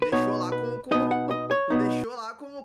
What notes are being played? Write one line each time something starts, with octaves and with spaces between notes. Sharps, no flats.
B4
B2 B3 D#4 C#5
B4
B2 B3 D#4 D#5
F#5
D#5
C#5
B2 B3 D#4